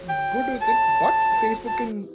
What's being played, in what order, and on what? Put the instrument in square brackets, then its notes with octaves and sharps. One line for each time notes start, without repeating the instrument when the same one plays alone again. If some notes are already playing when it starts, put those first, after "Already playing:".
[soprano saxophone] G5
A5
A5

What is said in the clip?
good with it but Facebook